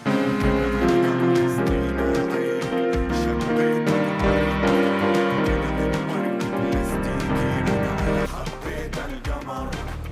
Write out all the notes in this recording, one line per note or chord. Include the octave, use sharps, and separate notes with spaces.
C#3 G#3 C4
C#3 G#3 C4
C3 F3 C4 F4
C3 F3 C4 F4
F3 G#3 C#4 G4 A#4
F3 G#3 C#4 G4 A#4
F3 C4 F4 A#4
F3 C4 F4 A#4
D#3 A#3 F4 A#4
D#3 A#3 F4 A#4
G2 D#3 G3
G2 D#3 G3
G2 G3 C#4 F4 A#4
G2 G3 C#4 F4 A#4
D#3 G3 C4
D#3 G3 C4
G3 A#3 C#4 F4
G3 A#3 C#4 F4
F2 C3 D#3 G3
F2 C3 D#3 G3
G#2 D#3 G3
D#3 G3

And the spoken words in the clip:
طلع القمر اصطناعي شميت الورد طلع الورد بلاستيكي. أنا أنا حبيت القمر